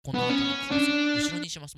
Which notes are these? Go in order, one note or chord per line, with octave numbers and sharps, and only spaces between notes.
B3
C#4
D4